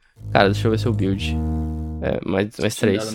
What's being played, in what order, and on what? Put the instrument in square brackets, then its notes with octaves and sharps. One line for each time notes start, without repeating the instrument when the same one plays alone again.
[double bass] G#1
D#2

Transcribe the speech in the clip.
Cara, deixa eu ver seu build. É, mais, mais três.